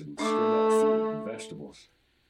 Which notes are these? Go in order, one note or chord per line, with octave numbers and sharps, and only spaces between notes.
A3 D4 D6